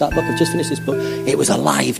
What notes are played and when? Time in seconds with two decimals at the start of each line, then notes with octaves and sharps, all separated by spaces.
0.11 A#2 E3 E4 A5 G6 E7
0.92 E4 G4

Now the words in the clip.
that book, I've just finished this book. It was alive